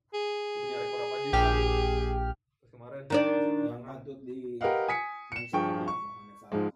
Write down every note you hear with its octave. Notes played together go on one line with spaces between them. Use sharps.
G#4
A#1 G4 F6
D#3 D4 D5
G4 A#4 B4 D#5 F5 F#5
G#5 D#6 B6 C#7
C#7 E7
G2 F3 G#4 G5 C#6
C#6
G#2 F3 G#3